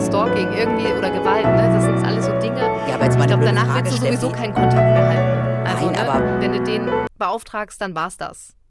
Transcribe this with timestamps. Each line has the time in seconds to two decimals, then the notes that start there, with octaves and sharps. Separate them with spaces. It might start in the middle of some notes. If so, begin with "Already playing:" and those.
Already playing: A1 G#2 F#3 A3 C#5
0.26 B4
0.66 A4
0.85 B4
1.04 G#4
1.25 A4
1.44 B1 A2 F#3 E5
1.83 D5
2.23 C#5
2.61 A4
3.00 B1 B2 A3 A4
4.56 B1 B2 A3 F#5
4.76 E5
4.96 D5
5.16 C#5
5.35 C#5
6.13 B1 B2 G#3 B3
6.87 B4
6.91 A4